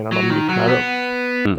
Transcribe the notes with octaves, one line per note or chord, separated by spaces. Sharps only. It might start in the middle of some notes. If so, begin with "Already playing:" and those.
F#3
D#3
F#3
B3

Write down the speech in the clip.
innan de mjuknar upp. Mm.